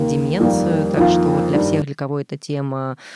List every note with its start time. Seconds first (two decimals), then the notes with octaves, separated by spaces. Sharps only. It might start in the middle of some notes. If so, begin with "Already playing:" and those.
Already playing: D#2 D#3 A#3
0.40 F2 D#3 G3 A#3
0.97 F2 D#3 A#3 F4
1.53 G2 D#3 G3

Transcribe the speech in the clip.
деменцию, так что для всех, для кого эта тема